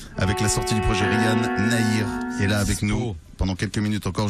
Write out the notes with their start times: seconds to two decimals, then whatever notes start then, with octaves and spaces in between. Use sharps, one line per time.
0.15 A3 F#4
1.01 A#3 B3